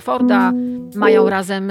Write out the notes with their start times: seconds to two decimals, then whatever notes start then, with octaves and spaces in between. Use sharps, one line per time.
0.20 B3
1.01 B3 C#4 A4